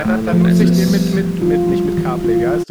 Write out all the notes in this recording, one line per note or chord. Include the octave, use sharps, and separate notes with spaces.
A3
F3
B3
G3
E3
F4
G3
E3
F4